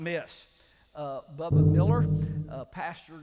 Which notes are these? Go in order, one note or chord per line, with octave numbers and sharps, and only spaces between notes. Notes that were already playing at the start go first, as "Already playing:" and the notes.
G1 D3 D#3